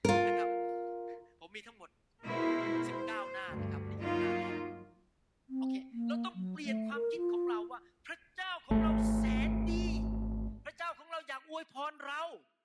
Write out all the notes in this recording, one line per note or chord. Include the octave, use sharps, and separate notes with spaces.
F4 A#4
B2 G#3 E4 A#4 C5
C5
D2 G2
F#3 A#3 D#4 F4
C4
A#3
F#3
A3
A#4
F4
G#1 A3